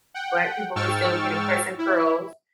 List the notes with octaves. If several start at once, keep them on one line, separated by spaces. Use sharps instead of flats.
F#5 G5
G#2 G5 C#6 E6 F6 A6
E4